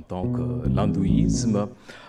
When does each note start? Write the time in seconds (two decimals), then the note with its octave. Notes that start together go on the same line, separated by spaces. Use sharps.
0.23 B2
0.65 C2
0.80 E2
1.08 A1
1.34 B2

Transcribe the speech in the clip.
tant que l'hindouisme.